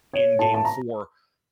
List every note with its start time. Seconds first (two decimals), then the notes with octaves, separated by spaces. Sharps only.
0.13 C#5
0.39 A2 A3 A5
0.54 A5
0.65 A#5